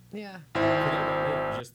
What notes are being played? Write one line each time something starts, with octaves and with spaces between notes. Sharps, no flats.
G#1 E4 C5